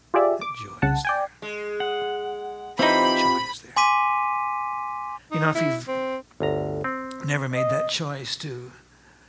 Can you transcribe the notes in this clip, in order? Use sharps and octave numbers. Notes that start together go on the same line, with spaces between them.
F4 G4 G#4 D5 E5
D6
C2 C#3 F#5 A5
D5 G5 G#5
G#3
F#5
E3 C4 D#4 F4 G4 C5 B5
G#5 C6 D6 B6 D#7
D#4
E4
C4
G1 D2 A#5
C4
D#5